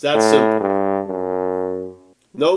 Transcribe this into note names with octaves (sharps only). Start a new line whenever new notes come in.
A2
G2
F#2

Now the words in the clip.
that simple. No